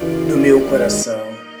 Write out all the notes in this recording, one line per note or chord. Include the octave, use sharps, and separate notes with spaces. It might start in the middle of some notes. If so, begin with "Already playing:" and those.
Already playing: F#2 C#3 E3
F#2 D#3 G#3